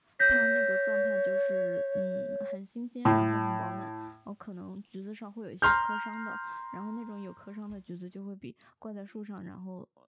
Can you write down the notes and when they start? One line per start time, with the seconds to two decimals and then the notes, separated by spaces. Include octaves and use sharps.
0.19 C#5 G6 A#6 B6
3.05 A2
5.62 A#5 C6 F6 G6